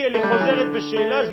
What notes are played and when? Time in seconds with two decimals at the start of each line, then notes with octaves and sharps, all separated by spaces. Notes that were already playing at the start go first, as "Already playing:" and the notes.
0.14 A3
0.23 G3
0.32 F#3
0.41 E3
0.50 D3
0.97 A3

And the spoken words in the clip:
elle est Choser et Beshéla, je